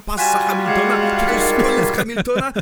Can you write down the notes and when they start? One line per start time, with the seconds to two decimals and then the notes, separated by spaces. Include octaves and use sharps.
0.18 G3 F4 F#4 G#5 F#6 B6 E7
0.66 G#3 F5 F#5 D6 G#6 C7
1.27 G#3 D#4 A#4 A6 B6 C#7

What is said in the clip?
passa Hamiltona? Czy to jest koniec Hamiltona?